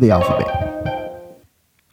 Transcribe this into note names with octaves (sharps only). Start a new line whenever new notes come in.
C4 D#5
C#5
D#5
F3
G5
D#4
F3 G5